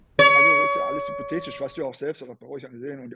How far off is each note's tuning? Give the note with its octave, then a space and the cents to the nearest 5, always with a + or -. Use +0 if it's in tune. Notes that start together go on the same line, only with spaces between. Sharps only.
C#5 +30